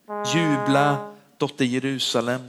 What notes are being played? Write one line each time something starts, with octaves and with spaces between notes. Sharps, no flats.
G#3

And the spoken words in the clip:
Jubla dotter Jerusalem.